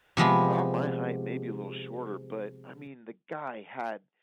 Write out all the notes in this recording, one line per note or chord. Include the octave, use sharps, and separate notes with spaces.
C3 F3 G#3 B3